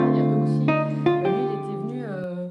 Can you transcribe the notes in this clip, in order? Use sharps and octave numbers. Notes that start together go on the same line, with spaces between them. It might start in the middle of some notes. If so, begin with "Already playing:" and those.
Already playing: D3 A3 C4 F4
D#4
F4
G4